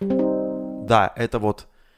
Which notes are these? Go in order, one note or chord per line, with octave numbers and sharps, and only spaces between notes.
G3
C4
D#4